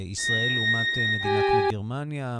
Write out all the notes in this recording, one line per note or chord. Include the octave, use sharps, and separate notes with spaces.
A#6
G4 G#5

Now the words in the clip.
ישראל לעומת מדינה כמו גרמניה,